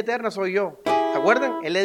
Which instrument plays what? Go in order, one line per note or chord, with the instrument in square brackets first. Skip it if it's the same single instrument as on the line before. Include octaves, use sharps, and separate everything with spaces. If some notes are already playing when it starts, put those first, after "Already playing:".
[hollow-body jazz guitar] E4 G4 G#4